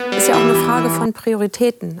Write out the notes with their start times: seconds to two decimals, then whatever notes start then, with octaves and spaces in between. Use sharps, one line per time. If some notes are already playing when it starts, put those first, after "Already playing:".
Already playing: B3
0.12 G3
0.33 E3 E5
0.55 E3
0.77 E3